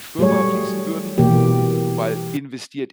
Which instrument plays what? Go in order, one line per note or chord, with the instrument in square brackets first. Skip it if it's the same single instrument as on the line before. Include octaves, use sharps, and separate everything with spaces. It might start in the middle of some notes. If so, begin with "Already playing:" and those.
[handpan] F#3 G3 A3 G#4 C#5
B2 E3 A#3 G4